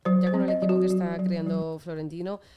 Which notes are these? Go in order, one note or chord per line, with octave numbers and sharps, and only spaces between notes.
F#3 C5
C5
C4
D#5
F#3
F#4
F#3
F#3
F#3